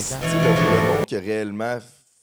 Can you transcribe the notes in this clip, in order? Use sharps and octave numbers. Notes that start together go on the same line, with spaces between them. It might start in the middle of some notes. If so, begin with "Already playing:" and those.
B2 E3 C#5
E2 F3
G#2 D3 E3 D4 F#4 C#5
G3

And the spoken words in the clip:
Sais, le, le monde qui a réellement,